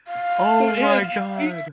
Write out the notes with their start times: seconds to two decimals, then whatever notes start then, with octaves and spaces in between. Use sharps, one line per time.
0.08 F5
1.34 E5